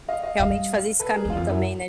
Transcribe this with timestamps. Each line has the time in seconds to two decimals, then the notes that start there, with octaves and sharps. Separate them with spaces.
0.08 D#5 F5
0.23 D#5 F5
0.39 G2 D#5 F5
1.00 A4 B4
1.15 G#4 A#4
1.25 E2 F4
1.36 F2
1.46 F#2 E4